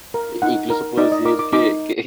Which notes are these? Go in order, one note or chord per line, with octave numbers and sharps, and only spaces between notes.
A#4
D#4 F#5
A#4
D#4 D5
D#5
A#4 D6
D6
D#4 D6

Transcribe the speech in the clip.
e incluso puedo decir que,